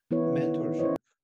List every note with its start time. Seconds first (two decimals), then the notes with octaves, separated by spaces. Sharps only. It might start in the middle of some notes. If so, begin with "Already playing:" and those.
0.11 E3 B3 E4 B4 C#5
0.36 D#3
0.79 C#4 E4 C5 C#5 D#5